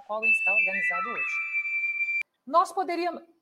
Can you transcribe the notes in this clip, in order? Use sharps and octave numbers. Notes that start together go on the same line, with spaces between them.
E7
D7
A6
B6
E6
D6
E7
D7
D7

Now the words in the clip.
qual ele está organizado hoje. Nós poderíamos,